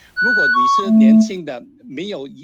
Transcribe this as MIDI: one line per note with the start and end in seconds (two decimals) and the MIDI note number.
0.17 0.54 90
0.54 0.79 85
0.86 1.20 57